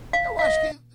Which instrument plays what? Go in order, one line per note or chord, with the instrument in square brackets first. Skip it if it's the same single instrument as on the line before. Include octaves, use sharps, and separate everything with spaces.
[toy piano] F5
[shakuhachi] D#5 [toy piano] F5